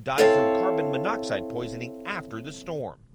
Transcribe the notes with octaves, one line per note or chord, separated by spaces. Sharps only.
C4 E4 A4 C#5 F5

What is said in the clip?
died from carbon monoxide poisoning after the storm.